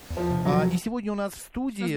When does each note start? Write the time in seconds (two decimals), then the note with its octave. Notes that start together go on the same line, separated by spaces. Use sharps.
0.10 E2
0.17 F3
0.30 C3
0.45 F#3
0.52 F3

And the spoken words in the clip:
А, и сегодня у нас в У нас студии...